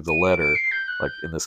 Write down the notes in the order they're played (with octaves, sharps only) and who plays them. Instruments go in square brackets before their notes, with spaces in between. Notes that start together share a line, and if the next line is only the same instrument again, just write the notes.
[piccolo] D#7
D7
D7
C7
G6
F#6
G6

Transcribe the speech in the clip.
the letter like in this